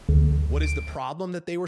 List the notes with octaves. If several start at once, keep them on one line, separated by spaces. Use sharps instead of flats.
D2
D7